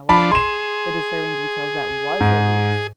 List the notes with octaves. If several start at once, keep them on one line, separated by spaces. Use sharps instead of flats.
F3 D4 A5 B5
G#4 C6 E7
G#2